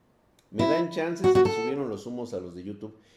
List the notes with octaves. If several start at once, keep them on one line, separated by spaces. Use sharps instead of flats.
E4
F#4
F#4
A4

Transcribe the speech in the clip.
¿Me dan chance? ¿Se le subieron los humos a los de YouTube?